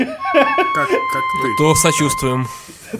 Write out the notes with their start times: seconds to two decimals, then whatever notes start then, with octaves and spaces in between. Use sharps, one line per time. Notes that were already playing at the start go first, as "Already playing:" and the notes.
0.21 C#6
0.88 C6